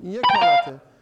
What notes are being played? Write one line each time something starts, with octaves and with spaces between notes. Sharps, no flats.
B5
G5
A#5
F5